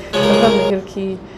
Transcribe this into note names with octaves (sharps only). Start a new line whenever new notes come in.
C#2 C#3 F3 G#3 C#5
A#4
G#4
A#4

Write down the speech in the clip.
naprawdę wielki,